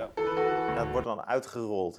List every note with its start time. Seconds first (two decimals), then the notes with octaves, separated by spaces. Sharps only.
0.17 E3 A4
0.26 B4
0.37 F#4 A4
0.43 E3
0.68 D2